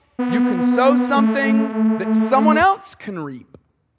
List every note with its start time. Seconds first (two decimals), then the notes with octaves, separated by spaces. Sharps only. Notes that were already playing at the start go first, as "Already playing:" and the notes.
0.19 B3
1.16 A3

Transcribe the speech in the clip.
You can sow something that someone else can reap.